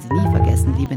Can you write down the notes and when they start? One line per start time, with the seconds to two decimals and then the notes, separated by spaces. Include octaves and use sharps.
0.11 G2
0.18 E3
0.25 E2
0.33 A2
0.40 E2